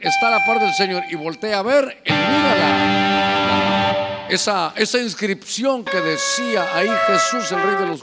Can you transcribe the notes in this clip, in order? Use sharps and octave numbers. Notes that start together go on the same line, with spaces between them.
G5
G3 D4
C#5
E5
G4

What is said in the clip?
está a la par del Señor y voltea a ver, él mira la, esa, esa inscripción que decía ahí Jesús, el rey de los